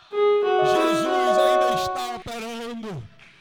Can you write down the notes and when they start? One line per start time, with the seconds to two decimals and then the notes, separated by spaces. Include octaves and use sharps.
0.12 G#4
0.43 F#4 G#4
0.59 D#5
0.75 E4
1.06 F#4
1.27 D#5
1.37 C#5